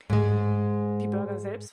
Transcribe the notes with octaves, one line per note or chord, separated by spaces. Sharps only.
G#2 G#3